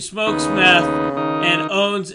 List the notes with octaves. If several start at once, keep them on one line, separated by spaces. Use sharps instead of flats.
D#2 C#3 B3 D#4
D#3 D#4 A#4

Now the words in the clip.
smokes meth and owns